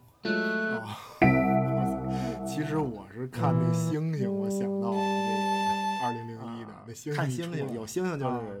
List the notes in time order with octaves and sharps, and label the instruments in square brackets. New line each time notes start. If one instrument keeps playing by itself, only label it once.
[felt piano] F#3 G#3 F4 [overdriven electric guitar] A3 [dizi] F#6
[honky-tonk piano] C2 C4 E5 F#5 B6 D7
[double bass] A#2 E3
[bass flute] G3
[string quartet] A5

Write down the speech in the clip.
啊、我操！其实我是看那星星，我想到那个二零零一的那星星看星星，有星星就是、啊